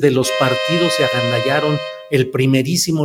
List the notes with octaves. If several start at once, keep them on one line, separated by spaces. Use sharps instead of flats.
C5 D#5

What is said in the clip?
de los partidos se agandallaron el primerísimo